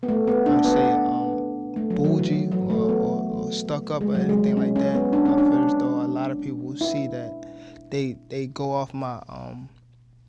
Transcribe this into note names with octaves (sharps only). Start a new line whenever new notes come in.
B3
A3
B3
D4
B3
A3
F#3
F#3
E3
F#3
F#3
A3
B3
G#3
F#3
G#3
C#4
C#4
B3
D4
C#4
D4
E4